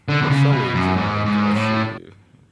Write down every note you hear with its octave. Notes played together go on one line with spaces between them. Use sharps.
D3
B2
C#3
B2
F#2
G#2
G#2
A2